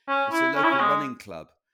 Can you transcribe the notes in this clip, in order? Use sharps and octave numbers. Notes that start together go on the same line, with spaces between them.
C#4
E4
C#4
E4
C#4
G#3